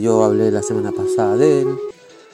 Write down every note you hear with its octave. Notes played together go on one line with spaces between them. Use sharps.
F#4
G#4
F#4
E4
F#4
G#4